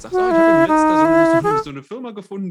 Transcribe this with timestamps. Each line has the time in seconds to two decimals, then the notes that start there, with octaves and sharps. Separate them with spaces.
0.12 F#4
0.31 E4
0.68 D#4
1.05 E4
1.43 G#4
1.51 A4